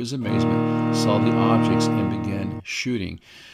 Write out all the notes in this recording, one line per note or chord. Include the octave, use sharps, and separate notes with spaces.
A#2 D#3